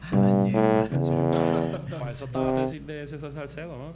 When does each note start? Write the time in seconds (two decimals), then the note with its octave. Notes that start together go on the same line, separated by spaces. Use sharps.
0.13 G2 B2 G3
0.53 A2
0.92 E2 C#3
2.35 C3